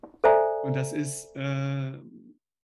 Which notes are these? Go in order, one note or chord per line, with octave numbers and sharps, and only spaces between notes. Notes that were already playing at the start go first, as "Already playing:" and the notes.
A4 C5 D5 E5 G#5 A#5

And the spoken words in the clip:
Und das ist, äh,